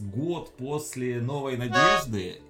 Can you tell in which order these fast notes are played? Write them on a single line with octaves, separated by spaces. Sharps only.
F#4 C#5 D#5